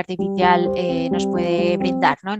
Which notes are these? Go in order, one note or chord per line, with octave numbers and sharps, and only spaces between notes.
G3
G4
C5
C4
G3
F4
G3
C4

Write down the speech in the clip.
artificial eh, nos puede brindar